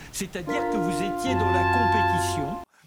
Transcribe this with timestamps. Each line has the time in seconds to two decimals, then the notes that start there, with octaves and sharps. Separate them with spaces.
0.47 D4 F4 A#4 B6
1.27 F#2 C4 F#4 G#5 A5